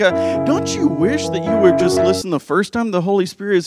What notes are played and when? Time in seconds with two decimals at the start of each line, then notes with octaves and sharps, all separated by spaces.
0.10 F#2 E4
0.33 C#3
0.55 F#2
0.78 C#3
1.00 F#2
1.24 E3
1.46 F#2 E4
1.63 E4
1.68 C#3
1.80 F#4
1.91 F#2
1.97 E5